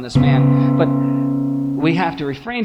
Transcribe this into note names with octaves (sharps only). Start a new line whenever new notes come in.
C#3 B3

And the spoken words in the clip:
this man, but we have to refrain